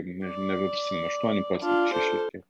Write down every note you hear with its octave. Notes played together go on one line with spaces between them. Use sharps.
D5
D4 F4
A4 C5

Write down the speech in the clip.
nežinau, nebeprisimenu, 8 procentai, 6, kiek